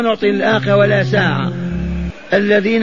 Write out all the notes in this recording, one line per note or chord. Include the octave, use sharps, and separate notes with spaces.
C4
C3
F#4
F#3
F3
C#2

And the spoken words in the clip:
نعطي للآخرة ولا ساعة. الذين